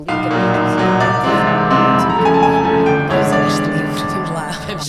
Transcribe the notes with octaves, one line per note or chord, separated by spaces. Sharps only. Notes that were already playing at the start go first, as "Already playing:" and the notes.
B1 F5
A#2 F#3
B1
A#2 F#3
C2 D5
C3 E3 G#3 C4
C2
C3 E3 G#3 C4
F2
B5
A#5
C#3 F3 A3
G#5
A5
F2 G#5
C#3 F3 A3
G1 G5
G2 E3 G#3 B3 C#5
D5